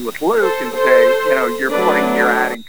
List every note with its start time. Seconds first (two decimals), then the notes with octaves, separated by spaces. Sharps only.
0.42 A4 C5
0.73 A4 C5
1.70 F#3 A3 D4 B4 D5